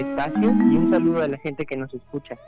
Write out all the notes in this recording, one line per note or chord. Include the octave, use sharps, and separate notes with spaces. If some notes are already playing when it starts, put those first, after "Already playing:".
Already playing: C#4
D#4
G#3
A#3
B3 E4